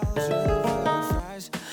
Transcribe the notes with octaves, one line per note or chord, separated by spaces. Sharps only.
D3
E5
G#4
A#3
D#4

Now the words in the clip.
лживых фраз